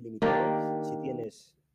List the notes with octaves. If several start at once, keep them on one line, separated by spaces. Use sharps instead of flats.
D#3 A#3 D4 G4